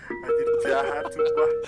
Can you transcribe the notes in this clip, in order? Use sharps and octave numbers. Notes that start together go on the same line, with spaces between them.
F4
A#4
A#4
C#5
C#5
C#5
A#4
A#4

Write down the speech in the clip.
Anjir jahat sumpah.